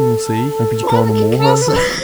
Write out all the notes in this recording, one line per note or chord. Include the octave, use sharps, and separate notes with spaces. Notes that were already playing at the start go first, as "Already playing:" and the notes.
Already playing: A4
A4
B4
A4
B4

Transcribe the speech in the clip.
não sei, vai pedir que ela Mano, não que morra. criança?